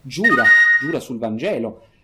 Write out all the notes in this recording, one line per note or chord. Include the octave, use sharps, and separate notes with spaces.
A#6
D#6
F#6
A#6